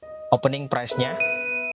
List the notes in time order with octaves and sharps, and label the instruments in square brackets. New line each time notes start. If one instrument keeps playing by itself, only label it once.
[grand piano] D#5
B3 B4 E5
[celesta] D#7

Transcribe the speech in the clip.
Opening price-nya